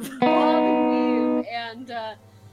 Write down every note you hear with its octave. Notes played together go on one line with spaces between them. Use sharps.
B3 D#4